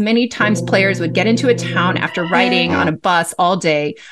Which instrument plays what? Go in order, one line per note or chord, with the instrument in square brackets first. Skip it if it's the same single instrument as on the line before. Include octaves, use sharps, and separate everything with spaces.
[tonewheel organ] B2 E3 F3
E5 A#5 B5
[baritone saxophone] B3
F#2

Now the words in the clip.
Many times players would get into a town after riding on a bus all day,